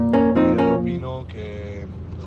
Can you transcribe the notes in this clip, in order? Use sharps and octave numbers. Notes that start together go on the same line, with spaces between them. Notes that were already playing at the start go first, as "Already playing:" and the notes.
Already playing: A#2
A#3 C#4
F3 C4 D#4
A#3 C#4